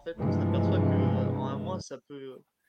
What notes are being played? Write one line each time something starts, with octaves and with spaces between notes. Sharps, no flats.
G2 C3 E3 F3 G#3 A3